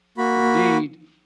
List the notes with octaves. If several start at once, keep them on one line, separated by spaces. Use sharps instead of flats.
A#3 F#4 B5